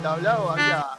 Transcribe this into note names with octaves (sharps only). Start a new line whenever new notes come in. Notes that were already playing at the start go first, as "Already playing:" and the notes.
Already playing: D3 E3
D4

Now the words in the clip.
tablado había,